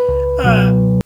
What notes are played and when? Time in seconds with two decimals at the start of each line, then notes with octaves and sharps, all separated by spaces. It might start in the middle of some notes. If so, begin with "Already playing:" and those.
Already playing: B4
0.09 C#2
0.44 B2 F#3